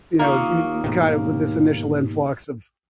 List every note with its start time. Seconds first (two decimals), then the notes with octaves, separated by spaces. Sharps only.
0.19 D#2 A#3 F4 F5 C#6
0.34 D#6
0.84 G#2 B2 D#3